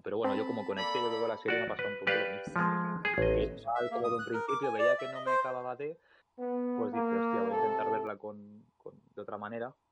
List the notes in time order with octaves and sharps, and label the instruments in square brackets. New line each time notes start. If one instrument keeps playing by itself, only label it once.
[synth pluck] C4 [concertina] A5 B5
[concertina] A#3 A4 D5 [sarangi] B5
[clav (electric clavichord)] F#4 D5
B4
G4 B4 D5 F5
F3 G#3
G#4
A1 D#5
[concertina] E5
A#3
D#6
F#6
A#4
D6
G#5
D5
E5
D#5
C5
[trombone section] B3
A#3
C3 A4